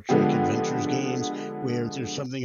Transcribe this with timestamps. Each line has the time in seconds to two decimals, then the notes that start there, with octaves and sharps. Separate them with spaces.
0.09 D3 F3 G#3 B3 G4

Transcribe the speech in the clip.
Trek Adventures games, where there's something